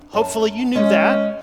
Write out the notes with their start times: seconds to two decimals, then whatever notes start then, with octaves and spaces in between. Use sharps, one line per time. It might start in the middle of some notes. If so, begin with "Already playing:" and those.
0.13 F#2 A5
0.76 G#3 C#4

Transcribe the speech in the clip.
Hopefully, you knew that.